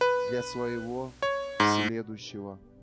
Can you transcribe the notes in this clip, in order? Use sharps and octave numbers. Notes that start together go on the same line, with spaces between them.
B4
C#5
G#2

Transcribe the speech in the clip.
для своего следующего